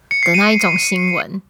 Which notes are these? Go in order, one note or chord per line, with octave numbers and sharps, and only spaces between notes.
C#7
C7
D#7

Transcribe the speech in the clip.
的那一种新闻。